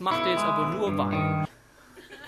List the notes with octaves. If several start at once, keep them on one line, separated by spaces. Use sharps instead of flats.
B1 E4
G#3
B1
G2
D#3